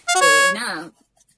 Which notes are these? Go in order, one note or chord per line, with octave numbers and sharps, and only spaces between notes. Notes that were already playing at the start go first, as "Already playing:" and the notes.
F5
F#4
C#5